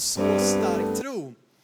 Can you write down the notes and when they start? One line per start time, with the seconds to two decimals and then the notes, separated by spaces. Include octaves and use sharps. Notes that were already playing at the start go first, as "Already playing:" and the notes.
0.17 G2 C4
0.38 B3
0.58 A3
0.78 B3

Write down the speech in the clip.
så stark tro.